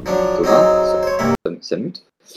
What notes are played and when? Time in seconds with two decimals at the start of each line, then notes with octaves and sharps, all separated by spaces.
0.06 F3 F#3 D4
0.44 F#3 C4 D#4 G#4
1.03 C5 C#5
1.19 G2 C3 A#3 E5